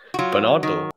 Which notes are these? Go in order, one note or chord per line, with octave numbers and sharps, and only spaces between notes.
F#4
F#3 F4
D#3